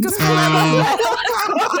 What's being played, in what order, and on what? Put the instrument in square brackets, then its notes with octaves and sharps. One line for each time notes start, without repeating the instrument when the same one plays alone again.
[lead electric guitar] D#3